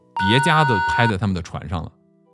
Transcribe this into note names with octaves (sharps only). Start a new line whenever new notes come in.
A#5 F#6